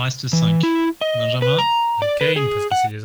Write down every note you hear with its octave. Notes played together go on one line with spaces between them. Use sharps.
E3
E4
D#5
B4
A#5
D5
B4
G#4
F#5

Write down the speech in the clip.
reste 5. Benjamin Bah, Kane, parce que c'est les